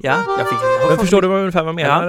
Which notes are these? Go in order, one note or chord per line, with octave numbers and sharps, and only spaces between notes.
A#4
G4
D5
C5
C5